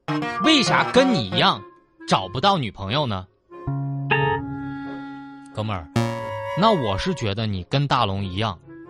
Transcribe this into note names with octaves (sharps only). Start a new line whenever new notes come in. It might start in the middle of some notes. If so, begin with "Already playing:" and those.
D3
A#3
F4
F3
A#2
F#3
F3
C#3
G#4 A4 A#5
A#2 C#5 A#5 B5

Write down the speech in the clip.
为啥跟你一样找不到女朋友呢？哥们儿，那我是觉得你跟大龙一样，